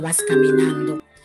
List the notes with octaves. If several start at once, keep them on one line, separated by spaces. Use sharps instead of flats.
G#4
C4 G4
F#4
D#4